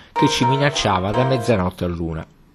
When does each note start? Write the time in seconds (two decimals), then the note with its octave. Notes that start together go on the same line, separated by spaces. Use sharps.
0.16 A#4 C5
0.42 A3 A#4
0.73 C3 F3
1.14 A#3 E4 C5